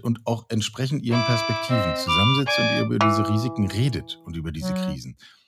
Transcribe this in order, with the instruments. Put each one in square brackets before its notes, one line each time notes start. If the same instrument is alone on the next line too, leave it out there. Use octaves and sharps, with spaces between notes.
[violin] E4 D6
[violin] C4 [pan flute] D#5 [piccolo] E6
[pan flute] B5 [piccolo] D6 [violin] F6
[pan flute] D5 [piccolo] G#5 [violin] D6
[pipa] E3
[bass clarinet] F#3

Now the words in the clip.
und auch entsprechend ihren Perspektiven zusammensitzt und ihr über diese Risiken redet und über diese Krisen,